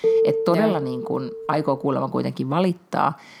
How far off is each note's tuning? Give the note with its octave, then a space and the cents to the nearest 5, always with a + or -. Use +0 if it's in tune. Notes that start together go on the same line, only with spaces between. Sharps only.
A4 +35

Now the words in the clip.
Että todella niin kuin, aikoo kuulemma kuitenkin valittaa,